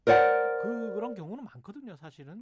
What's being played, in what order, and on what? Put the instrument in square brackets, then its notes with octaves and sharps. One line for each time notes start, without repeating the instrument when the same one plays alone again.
[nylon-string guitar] A#4 C5 D5 F#5